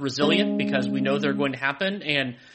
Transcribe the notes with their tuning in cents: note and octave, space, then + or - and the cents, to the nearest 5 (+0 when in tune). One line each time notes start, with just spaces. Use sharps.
G#3 -20 C#4 +0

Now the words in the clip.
resilient because we know they're going to happen. And